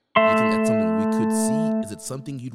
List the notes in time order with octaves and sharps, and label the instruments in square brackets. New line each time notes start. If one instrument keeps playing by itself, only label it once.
[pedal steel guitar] A3 E5 C6